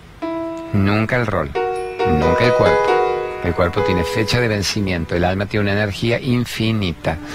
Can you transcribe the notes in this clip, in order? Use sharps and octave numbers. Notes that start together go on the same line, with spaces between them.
E4
F#4 A#4
F#4 A#4
B4 D#5
B4 D#5
G#4 B4
F#4 A#4
G#4 B4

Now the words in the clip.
Nunca el rol, nunca el cuerpo. El cuerpo tiene fecha de vencimiento, el alma tiene una energía infinita.